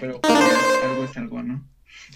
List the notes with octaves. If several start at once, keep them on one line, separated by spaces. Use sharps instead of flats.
D#4
A#3
D4
C5